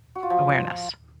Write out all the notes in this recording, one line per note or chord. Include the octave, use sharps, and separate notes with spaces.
F#4
F4
F3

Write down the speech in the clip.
awareness,